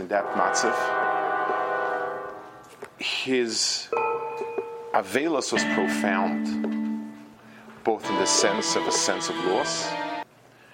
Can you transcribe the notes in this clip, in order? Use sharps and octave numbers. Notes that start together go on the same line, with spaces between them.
G#2 B2 E3 C4 F#4 G4
A#4 A5
A3 D4 D5 E5
C2 D4 E4 B4 D5
E3 B5
A#3 G6 D7
D4 D#4 F5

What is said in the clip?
in that matzav. His Avelos was profound, both in the sense of a sense of loss